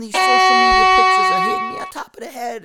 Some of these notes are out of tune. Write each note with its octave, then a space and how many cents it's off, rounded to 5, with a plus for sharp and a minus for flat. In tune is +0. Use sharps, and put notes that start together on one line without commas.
F#4 +20